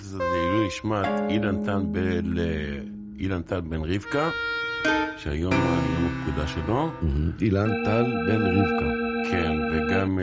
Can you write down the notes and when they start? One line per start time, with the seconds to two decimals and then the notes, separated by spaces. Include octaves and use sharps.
0.20 C5
1.04 G#3 D4 C#5 F5
4.05 A#4
4.85 D#4 A4
5.51 C3 E3 D7
7.65 A#3 G5 E6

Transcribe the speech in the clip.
הזאת לעילוי נשמת אילן טל ב- ל- אילן טל בן רבקה, שהיום יום הפקודה שלו. אילן טל בן רבקה. כן, וגם